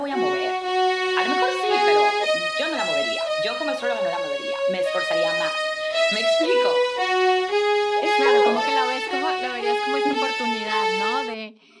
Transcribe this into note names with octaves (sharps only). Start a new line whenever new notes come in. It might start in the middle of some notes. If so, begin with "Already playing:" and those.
F#4
F#4
G#4
D#5
E5
D#5
C#5
D#5
E5
B4
F#4
G#4
G#4
A4
F#4
G#4
A4
A4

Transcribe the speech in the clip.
voy a mover. A lo mejor sí, pero yo no la movería. Yo como astróloga no la movería. Me esforzaría más. ¿Me explico? Es claro, como que lo ves como, lo verías como esta oportunidad, ¿no? De,